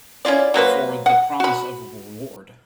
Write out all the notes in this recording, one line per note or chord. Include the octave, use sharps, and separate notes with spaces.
C#4 E4 F4 D5
F#3 A#3 B4 C5
F#5
F#4 B5